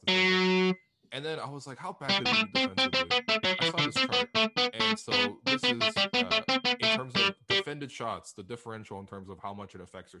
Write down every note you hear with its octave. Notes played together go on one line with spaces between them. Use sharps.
F#3
G3
B3
A3
C4
C4
C4
B3
A3
F#3
E3
D3
C4
B3
A3
B3
A3
B3
C4
B3
A3
G3
B3
A3
C4
B3
A3
G3
G3